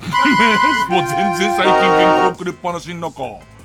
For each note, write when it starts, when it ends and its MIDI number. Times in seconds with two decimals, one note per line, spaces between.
0.13 0.82 83
0.13 0.82 84
0.13 0.82 90
0.90 1.61 65
0.90 1.61 79
1.64 2.27 60
1.64 2.27 63
1.64 2.27 66
1.64 2.27 70
1.64 2.27 75
1.64 2.27 82